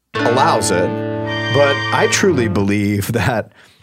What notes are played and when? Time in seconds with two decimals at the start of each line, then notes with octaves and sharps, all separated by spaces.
0.15 A2 A3 D4
1.26 A#5 C6 D6 G6
2.20 E2 G2 F3